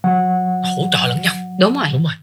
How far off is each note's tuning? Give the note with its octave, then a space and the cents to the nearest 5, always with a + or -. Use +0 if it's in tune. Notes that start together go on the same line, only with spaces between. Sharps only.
F#3 -25 F#5 -10